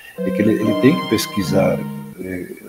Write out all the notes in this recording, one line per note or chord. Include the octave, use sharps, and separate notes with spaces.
F#3 B4 C5
D#3 D4 D5 D#5 C6
D3 G#3 A#4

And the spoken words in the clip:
é que ele, ele tem que pesquisar é,